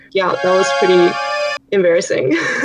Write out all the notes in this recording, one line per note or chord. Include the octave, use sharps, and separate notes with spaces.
C#5 F5 G#5 G6
D5 D#7